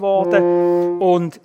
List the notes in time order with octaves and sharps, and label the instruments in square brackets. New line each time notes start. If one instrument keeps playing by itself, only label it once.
[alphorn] F3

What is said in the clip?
worden und